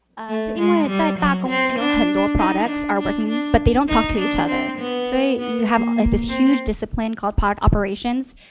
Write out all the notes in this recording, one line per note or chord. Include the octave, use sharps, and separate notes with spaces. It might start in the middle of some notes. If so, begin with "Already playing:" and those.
A3
G#3
G3
F#3
C4
D4
D#4
D4
D4
D4
D#4
D4
C4
B3
B3
A#3
C4